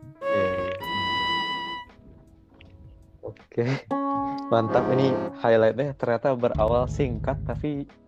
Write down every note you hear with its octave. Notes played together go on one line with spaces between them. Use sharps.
C#5
B5
C#4
G#2 C3 F3
G#1 D2